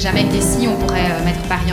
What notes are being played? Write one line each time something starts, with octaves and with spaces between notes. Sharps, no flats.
C2 C3 E3 G3 D#4
E4
F4
E4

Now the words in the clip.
jamais que des si, on pourrait euh, mettre Paris